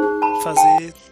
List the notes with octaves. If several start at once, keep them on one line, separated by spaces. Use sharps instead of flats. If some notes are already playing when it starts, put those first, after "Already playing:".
Already playing: D#4 G#4 C5
A5 B5
G5 A5